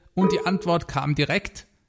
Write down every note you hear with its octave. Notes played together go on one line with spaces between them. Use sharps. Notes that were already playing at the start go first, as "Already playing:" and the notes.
F4 G#4 A4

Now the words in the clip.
und die Antwort kam direkt,